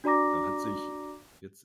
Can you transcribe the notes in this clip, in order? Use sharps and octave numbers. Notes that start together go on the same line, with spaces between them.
D4 F#4 D5 A#5 D6 A#6